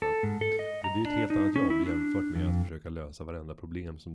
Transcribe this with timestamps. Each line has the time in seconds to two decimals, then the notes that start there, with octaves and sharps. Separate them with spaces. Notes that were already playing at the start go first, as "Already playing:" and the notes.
0.02 A4
0.23 G#2
0.41 A4
0.59 D#5
0.84 A#5
1.05 D4
1.30 D#4
1.56 C#4
1.70 E4
1.86 D4
2.35 F2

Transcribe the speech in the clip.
Va? Och det blir ett helt annat jobb jämfört med att försöka lösa varenda problem som